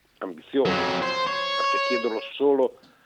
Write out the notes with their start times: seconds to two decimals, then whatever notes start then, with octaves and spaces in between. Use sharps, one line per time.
0.65 F2 F#3
1.03 C5
1.27 C#5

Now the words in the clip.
ambizioso, perché chiederlo solo